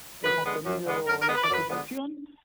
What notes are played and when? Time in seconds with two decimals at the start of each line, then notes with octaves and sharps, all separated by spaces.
0.24 F#2 B4
0.45 D3 G#3 B3
0.65 F#2
0.86 D3 G#3 B3
1.07 F#2 A#4
1.21 A#4
1.28 D3 G#3 B3
1.35 B4
1.44 D5
1.49 F#2 B4
1.70 D3 G#3 B3